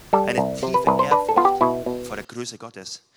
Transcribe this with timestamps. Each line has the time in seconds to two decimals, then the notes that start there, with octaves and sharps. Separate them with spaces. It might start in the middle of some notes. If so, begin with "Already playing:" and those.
0.13 G3 A4
0.38 C2
0.63 C3 C5
0.74 B4
0.87 C2 B4
0.99 C5
1.11 D4 B4
1.29 A4
1.36 B3 F4
1.45 G4
1.61 B2 E4
1.86 B2